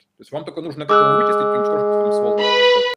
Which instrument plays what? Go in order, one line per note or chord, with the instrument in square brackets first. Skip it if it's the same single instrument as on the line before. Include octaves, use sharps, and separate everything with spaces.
[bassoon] G#3 [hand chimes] D6 E6 F#6
[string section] B4 B5